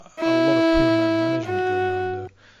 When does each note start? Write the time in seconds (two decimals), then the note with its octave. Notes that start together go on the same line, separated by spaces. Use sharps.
0.20 E4
1.47 F#4